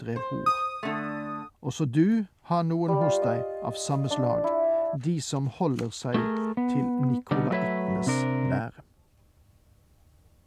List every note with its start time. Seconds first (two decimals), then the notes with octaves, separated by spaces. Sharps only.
0.16 C5
0.46 D#6
0.83 D3 A3
2.88 G3
3.01 F4
3.22 D#5
4.10 D4
4.44 E4
6.14 A3 D#4 E4 G#4 A#4
6.57 B3
7.31 D3 G3 B3 D#4
7.50 F#3 A3 F#4 B4 C#5 E5
8.06 C3 C4 D4 A#4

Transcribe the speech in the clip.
drev hor. Også du har noen hos deg av samme slag, de som holder seg til nikolaittenes lære.